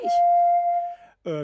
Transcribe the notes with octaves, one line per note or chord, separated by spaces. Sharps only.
F5